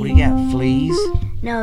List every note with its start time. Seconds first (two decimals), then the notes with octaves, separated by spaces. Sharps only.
0.09 C4
0.25 C4
0.89 F4
0.98 G#4
1.05 F4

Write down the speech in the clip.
do you got? Fleas? No, I